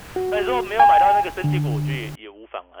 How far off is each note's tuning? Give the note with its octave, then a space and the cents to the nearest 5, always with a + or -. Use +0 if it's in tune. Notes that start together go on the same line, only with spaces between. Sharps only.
F#4 +5
G#5 -30
D3 +10